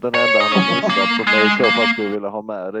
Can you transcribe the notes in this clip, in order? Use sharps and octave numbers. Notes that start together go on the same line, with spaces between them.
C#5
D#4
C#4
A#3
G#3
A#3